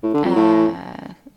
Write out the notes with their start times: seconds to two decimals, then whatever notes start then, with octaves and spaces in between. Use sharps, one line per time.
0.03 A2
0.14 D3
0.25 F2
0.36 A2